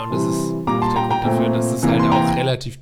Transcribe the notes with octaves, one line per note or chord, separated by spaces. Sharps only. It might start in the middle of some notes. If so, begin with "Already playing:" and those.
Already playing: A5 C6
C3 E3 G3
A#2 G3 A#3 A#5 D6
A5 C6
G5 A#5
G5 A#5
A#2 A3 C4
C3 E3 A#3
C6
G5 A#5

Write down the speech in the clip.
und das ist auch der Grund dafür, dass es halt auch relativ